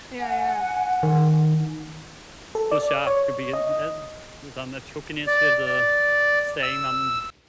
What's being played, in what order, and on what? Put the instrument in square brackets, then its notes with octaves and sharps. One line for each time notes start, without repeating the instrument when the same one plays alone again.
[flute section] F#5 G#5
[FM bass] D#3
[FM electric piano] A4
D5
C#5
D#5
[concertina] D5
D5
E6